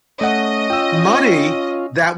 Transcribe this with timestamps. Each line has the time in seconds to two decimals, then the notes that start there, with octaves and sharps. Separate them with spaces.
0.21 A3 C#4 D#5 F#5
0.70 F4 G5 E6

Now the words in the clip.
money that